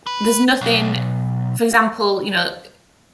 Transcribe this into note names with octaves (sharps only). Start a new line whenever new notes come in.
B4
B1